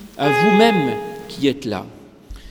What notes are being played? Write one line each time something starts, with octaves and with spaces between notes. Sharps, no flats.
G#4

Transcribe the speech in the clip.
à vous-même qui êtes là.